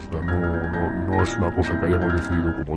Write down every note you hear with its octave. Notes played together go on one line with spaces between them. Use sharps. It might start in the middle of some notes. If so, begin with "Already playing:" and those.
Already playing: C2 G3 G6 A#6
A#6
A#2 F6 G#6
F6
G6
G#6
C2 G6 A#6
A#6
A#2 F6 G#6
C2 G6 A#6
F6
G6
C2 F6 G#6
F6 G#6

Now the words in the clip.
sea, no, no, no es una cosa que hayamos decidido como